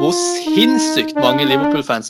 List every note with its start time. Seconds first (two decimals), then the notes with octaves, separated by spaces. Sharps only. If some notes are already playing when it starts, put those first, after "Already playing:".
Already playing: F4
0.46 D#4
1.15 D4
1.49 C#4
1.62 D4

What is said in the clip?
hvor sinnssykt mange Liverpool-fans